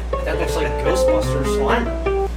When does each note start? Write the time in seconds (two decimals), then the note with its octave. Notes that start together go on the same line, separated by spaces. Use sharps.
0.13 C#5
0.33 D3
0.49 D3
0.86 C4
1.08 D#4
1.22 C3
1.44 G#3
1.69 A#3
1.86 E4
2.06 G4